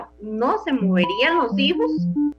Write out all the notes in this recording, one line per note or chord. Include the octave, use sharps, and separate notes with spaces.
F#3
B5
G3
D#4
F3
D4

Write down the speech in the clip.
no se moverían los hijos,